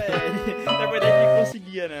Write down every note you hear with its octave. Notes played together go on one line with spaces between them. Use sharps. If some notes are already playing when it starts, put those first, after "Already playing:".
B3 G#4 B4
C#3 D5 E5 B5 D#6
C3 G4 D#5